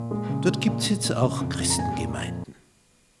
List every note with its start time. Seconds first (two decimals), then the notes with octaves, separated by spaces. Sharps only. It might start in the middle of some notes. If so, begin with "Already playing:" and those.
Already playing: A#2
0.11 G#3
0.29 C#3
0.48 G#3
0.67 A#2
0.86 A#2
1.05 A#2
1.22 C#3
1.41 F2
1.60 F2
1.70 A#5
1.78 A#2 G#5
1.98 A#2
2.16 F3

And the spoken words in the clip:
dort gibt es jetzt auch Christengemeinden